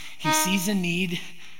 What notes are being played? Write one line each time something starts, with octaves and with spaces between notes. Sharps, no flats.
D#4